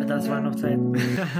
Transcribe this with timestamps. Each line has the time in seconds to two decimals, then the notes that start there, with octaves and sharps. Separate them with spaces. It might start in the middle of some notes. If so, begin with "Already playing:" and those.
Already playing: A3 C#4
0.17 F#3
0.64 B2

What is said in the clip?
Das waren Ähm, noch Zeiten.